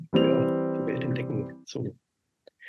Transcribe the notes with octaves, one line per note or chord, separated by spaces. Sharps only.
E3 G3 C4 F7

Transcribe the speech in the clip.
ja, die Welt entdecken. So.